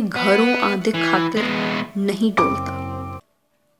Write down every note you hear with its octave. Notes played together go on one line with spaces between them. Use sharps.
B3
E3
G#3 B3
F#1 C4 D6